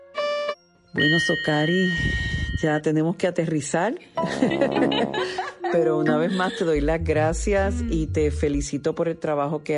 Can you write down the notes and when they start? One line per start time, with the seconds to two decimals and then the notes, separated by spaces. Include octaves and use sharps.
0.15 D5
0.98 A#6 F#7 G7
4.17 C#2 E5 B5
4.76 C#4 E4 G#5
5.18 F#4
5.63 F4
6.06 B3 G#6 A#6
6.76 G#1
7.00 E2
7.16 A#2
7.31 A1
7.58 D#2
7.87 A1
8.08 F#2
8.21 D#2
8.54 G#1